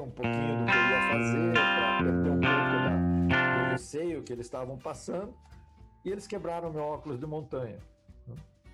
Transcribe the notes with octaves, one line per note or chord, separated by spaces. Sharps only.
A#2
G3 C4 F4
A#2
G3 C4 F4
F2
C3 F3 D4 F4
F2
C3 F3 D4 F4